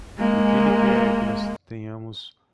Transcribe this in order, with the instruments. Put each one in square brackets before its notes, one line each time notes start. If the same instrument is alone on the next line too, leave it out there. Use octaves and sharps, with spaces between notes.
[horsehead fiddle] G#3 A#3